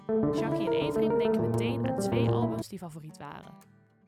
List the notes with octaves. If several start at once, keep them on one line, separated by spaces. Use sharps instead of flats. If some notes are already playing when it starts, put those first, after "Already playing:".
A3
D3
E4
E4
A#4
D3
A3
A#4
A3
A#2
A#2
A#2
C4
G3
A#2
A#2
E4